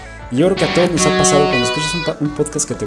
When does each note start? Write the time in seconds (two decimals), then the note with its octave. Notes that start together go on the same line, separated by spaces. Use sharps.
0.57 G3 F#4
0.98 F#3 F#4 D#5 C#6
1.52 B4